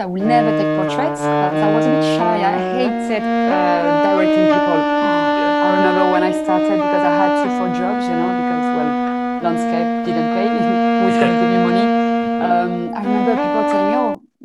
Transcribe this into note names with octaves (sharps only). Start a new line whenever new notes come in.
D#3
D3
D3
D#3
F3
F#3
A#3
A#3
D4
D4
D#4
D4
D#4
D#4
D4
B3
A#3
A#3
B3
D4